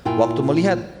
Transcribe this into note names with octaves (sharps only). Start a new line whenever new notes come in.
A#2 E4 F4 G5 G#5